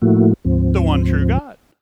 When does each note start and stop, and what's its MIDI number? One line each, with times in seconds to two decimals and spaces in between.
0.02 0.33 45
0.02 0.33 53
0.02 0.33 57
0.02 0.33 58
0.02 0.33 64
0.02 0.33 66
0.45 1.38 38
0.45 1.38 44
0.45 1.38 53
0.45 1.38 60